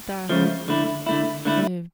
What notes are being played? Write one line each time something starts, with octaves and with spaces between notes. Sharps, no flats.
C#2 C#3 F3 A3
D3 A3 E4
D3 A3 E4
D3 A3 E4